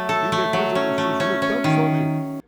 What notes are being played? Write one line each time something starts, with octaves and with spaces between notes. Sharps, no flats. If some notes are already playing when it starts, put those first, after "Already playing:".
Already playing: F#3 A3
A4
A3
F#3
C#4
A3
C#4
C#4
D#3